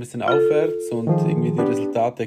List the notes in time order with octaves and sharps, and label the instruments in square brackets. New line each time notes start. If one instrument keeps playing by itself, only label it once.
[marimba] F4 A4
[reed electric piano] D#3 F3 G#4
B3 D4 G4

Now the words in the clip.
bisschen aufwärts und irgendwie die Resultate